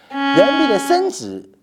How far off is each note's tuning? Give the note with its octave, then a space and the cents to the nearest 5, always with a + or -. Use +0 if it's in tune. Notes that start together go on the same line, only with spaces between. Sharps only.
C#4 +0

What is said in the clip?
人民币的升值